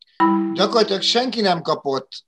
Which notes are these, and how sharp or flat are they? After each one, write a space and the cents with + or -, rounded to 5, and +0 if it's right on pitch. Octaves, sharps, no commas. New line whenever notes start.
G3 +0 E4 -5 B5 +0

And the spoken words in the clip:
gyakorlatilag senki nem kapott